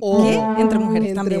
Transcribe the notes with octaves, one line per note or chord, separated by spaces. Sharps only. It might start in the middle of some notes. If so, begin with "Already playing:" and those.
A3